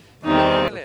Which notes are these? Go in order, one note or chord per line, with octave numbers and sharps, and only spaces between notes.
E2 D#3 G3 C4 D#4